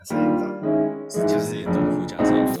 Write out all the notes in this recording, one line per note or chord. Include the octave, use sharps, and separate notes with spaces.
D#3 G3 A#3 D4 F4
D#3 G#3 C#4 E4
G#2 E3 G#3
F#1 F2 D3
C2 B2 G#3 C4 D#4